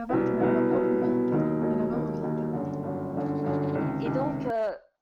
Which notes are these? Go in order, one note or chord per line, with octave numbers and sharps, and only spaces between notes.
C2 B2 F#3 B3 E4
C2 B2 F#3 B3 E4
C2 B2 F#3 B3 E4
C2 B2 F#3 B3 E4
D#2 D#3 F#3 A#3 D#4
D#2 D#3 F#3 A#3 D#4
D#2 D#3 F#3 A#3 D#4
D#2 D#3 F#3 A#3 D#4
G1 F#2 D3
G1 F#2 D3
G1 F#2 D3
G1 F#2 D3
C#2 C3 D#3
C#2 C3 D#3